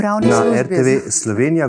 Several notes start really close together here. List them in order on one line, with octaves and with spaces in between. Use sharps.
E4 B4 G#4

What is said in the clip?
na službi RTV Slovenija.